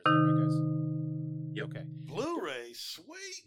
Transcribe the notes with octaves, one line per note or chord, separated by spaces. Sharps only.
C3 D#3 D#4